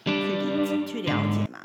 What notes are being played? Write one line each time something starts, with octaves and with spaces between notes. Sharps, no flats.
G3 D4
G#2 D3